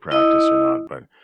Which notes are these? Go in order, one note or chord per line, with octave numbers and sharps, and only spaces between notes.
E4 D#5 D#6 E6